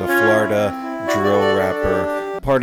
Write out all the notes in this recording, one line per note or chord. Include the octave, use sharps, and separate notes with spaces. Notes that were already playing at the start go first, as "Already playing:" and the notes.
Already playing: F4
C#4 C#5
E4
C4
E4
F#4 D5
D5
A4
D5
D4
G4
G4